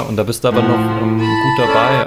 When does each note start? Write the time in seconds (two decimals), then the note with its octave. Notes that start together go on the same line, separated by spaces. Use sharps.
0.51 A2 F3 F#5
1.19 A5 B5
1.65 C#4 A4 C5 D5